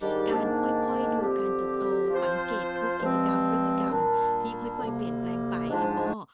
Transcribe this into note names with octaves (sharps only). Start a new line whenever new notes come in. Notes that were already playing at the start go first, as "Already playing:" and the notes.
Already playing: G#2 D#3 G3 D4 G4
G#2 D#3 A#3 D4
D3 F3 C4 G4
F3 C4 F4 C5
G2 F3 G#3 C4
A#2 G3 D4
D2 C3 G3 A#3
G#2 F3 G#3 D4